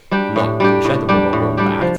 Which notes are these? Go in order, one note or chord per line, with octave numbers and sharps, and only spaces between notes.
G3 D4 G4
A2
G3 D4 G4
A2
G3 D4 G4
A2
G3 D4 G4
F3